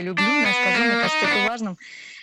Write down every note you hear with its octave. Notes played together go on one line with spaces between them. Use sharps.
D4
B3
A#3
D#4
D4
B3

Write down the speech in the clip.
люблю, но я скажу, мне кажется, это важным.